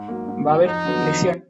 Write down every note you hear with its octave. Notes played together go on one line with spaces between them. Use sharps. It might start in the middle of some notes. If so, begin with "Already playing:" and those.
Already playing: G#2
F#3 A#3
G#2
F#3 A#3
F2 D#4
D3 F#3 B3
F2